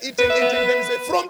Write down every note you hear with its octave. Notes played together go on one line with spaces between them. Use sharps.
B4
E5
B3
B4